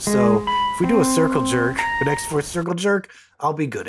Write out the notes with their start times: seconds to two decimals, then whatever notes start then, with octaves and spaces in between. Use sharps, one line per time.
0.07 G#3
0.47 B5
0.84 C4
1.79 A#5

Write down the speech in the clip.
So if we do a circle jerk, an X Force circle jerk, I'll be good